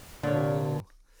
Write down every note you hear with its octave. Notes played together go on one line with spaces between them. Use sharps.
A#2 D3 C#5 D5